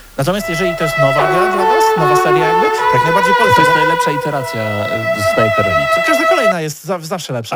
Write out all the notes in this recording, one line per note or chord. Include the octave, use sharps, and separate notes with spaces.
E5
E5
F#4
A4
F#4
A4
B4
E5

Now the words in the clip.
Natomiast jeżeli to jest nowa gra dla was, nowa seria jakby, to jak najbardziej To polecam, jest bo najlepsza iteracja y, Sniper Elite. to każda kolejna jest za, zawsze lepsza.